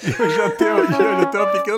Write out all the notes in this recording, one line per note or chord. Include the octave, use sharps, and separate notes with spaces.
A#4
E4
C#4
D5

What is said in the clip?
eu já tenho, eu já tenho uma pequena